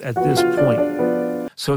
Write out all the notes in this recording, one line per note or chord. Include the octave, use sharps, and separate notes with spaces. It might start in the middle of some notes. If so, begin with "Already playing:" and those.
F3 B3 F#4 F#5
F4 F5
D4 D5
D4 D5
F3 B3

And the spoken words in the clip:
at this point so